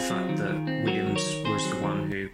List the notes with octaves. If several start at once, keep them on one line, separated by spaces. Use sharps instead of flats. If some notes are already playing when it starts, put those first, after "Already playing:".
Already playing: C4 F4 G#4
F#3
D#3
D#3
C4
F#3 F#4 A#4
D#3
A#4 C#5
D#3
C4 G#4 C5
F#3
D#3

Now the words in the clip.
fact that Williams was the one who